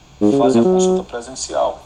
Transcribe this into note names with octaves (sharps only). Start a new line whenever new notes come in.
G#2
C#3
C3
A#2
F#3